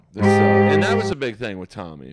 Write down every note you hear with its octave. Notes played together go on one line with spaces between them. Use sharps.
G#2 G4